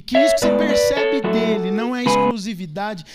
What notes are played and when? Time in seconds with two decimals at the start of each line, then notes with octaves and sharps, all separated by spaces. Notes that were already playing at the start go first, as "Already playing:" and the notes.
0.15 C#5 E5
0.42 A2 G#3 B3 B4 D5
0.69 B4 D5
0.97 A4 C#5
1.24 A2 F#3 A3 F#4 A4
2.06 C#3 G#3 B3 G#4 B4